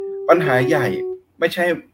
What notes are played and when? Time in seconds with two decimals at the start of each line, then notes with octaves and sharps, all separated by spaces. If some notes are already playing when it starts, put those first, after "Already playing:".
Already playing: G4
0.32 F#4
0.46 G4
0.61 F#4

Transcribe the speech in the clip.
ปัญหาใหญ่ไม่ใช่